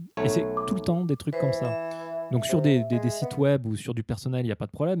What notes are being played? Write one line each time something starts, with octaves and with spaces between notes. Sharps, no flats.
B1 A3 C#5
D6
E3 B4 C5
E5
C3
G#3
B3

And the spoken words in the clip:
et c'est tout le temps des trucs comme ça. Donc sur des, sites web ou sur du personnel, il n'y a pas de problème,